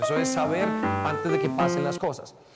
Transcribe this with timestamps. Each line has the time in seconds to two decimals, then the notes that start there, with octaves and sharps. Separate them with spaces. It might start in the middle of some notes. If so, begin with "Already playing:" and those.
0.02 D#5
0.16 C4
0.44 G#1
0.61 A3
0.83 G2
1.09 A4
1.29 G4
1.44 C3
1.60 F3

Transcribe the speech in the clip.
Eso es saber antes de que pasen las cosas.